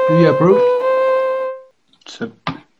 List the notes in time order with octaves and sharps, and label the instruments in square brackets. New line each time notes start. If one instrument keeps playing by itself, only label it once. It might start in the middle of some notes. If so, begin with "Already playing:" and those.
Already playing: [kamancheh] C5
B4
C5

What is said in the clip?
Do you approve? Sí.